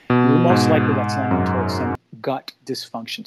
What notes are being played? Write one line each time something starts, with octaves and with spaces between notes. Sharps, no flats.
B2
G#2
F#2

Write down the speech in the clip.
Most likely that's lending towards some gut dysfunction.